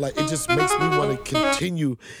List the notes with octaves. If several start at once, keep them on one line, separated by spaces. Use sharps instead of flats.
D#4
F4
F#4
G#4
F#4
F#4
G#3
D#4
C#4